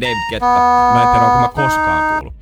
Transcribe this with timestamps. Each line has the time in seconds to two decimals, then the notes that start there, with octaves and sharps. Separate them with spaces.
0.05 A#5
0.41 B3
1.57 D#4